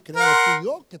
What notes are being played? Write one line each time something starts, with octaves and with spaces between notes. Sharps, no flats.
A#4 F#5 C6